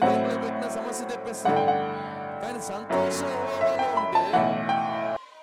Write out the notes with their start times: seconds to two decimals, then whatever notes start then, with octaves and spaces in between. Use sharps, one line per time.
0.02 A1 A2 F#3 C4 E4 F#5
1.45 A1 G2 D3 F#5
1.56 G5
1.68 F#5
2.89 G1 F#2 F#3
3.61 E5
3.79 G5
3.97 B5
4.15 A5
4.33 B1 A2 E3 F#5
4.69 G5